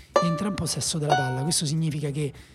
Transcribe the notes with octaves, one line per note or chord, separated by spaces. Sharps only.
D5
A#4 F#5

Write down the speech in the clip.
entra in possesso della palla. Questo significa che